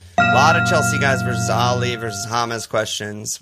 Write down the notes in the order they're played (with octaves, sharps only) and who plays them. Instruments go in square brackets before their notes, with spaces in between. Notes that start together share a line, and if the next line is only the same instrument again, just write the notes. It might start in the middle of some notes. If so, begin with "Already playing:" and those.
[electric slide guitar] F#2 A#2 [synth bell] F5 F6 E7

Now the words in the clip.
A lot of Chelsea guys versus Alli versus Hamas questions.